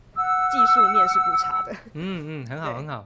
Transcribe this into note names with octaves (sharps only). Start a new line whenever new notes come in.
F#5 E6